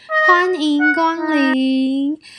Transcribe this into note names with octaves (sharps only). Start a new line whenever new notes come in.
D#5
F#5
D#4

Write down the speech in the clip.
欢迎光临。